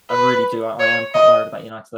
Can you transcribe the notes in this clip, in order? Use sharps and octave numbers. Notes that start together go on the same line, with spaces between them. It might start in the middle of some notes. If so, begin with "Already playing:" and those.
B4
C#5
D#5